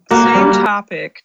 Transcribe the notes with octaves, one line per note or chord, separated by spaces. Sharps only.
A#3 F#4
G3